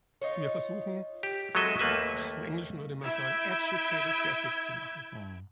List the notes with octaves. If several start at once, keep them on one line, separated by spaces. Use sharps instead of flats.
D#4 F4 C#5
G4
F#3 G#3 C4 A4 D#5 E5
D#2 A3 A#3 B4 E5
E4 E5 E6 G6 G#6 D7